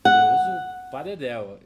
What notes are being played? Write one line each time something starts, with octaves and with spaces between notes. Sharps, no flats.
F#5